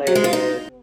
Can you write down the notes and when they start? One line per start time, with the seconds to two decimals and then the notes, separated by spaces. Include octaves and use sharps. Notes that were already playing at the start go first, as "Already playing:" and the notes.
0.07 F#3
0.15 G#3
0.24 F4
0.33 D#4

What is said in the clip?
Eh,